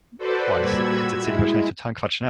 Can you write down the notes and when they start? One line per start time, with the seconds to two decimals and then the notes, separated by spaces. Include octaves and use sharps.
0.18 F#4 A4 B4 C5 D5
0.58 A#2 G3 F#4 B5 E6 G#6
1.21 G#3 E4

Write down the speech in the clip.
boah, das, jetzt erzähle ich wahrscheinlich total Quatsch, ne?